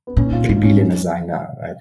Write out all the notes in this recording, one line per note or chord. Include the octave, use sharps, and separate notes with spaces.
B3
A#2 C#4
D#4
F4
G#2 F4
D#4
C#4
D#4
C#4